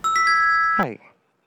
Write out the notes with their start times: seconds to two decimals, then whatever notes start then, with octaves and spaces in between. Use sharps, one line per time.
0.04 E6
0.16 B6
0.27 G#6